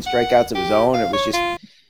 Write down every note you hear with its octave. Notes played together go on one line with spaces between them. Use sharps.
F#5
G4
F5
C#5
F4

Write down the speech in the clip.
strikeouts of his own. It was just